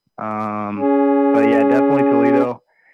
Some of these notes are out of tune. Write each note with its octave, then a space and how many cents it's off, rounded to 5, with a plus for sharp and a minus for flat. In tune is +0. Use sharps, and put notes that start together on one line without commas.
C#4 +20 G#4 +0